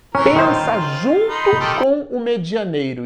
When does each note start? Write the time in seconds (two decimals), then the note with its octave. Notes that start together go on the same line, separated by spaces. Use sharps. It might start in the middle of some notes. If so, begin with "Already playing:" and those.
0.15 E3 C#4 A#4
0.36 D#3 F4 C5
1.29 D#4 B5 C6
1.60 D#3 G4 A4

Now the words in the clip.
pensa junto com o medianeiro.